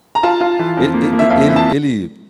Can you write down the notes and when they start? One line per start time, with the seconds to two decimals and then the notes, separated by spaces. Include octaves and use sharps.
0.15 A#5
0.23 F4 A5
0.41 F4
0.59 E3
0.77 F2
0.94 A#3
1.13 A#3
1.19 E5
1.30 F2 F5
1.48 E3
1.56 A5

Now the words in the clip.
Ele, ele, ele